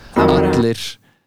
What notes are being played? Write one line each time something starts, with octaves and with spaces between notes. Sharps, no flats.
F2 D#3 F#3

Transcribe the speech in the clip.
Þá bara- allir